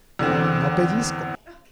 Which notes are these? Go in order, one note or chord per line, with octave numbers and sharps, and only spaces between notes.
E2 D3 C4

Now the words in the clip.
No pellizco,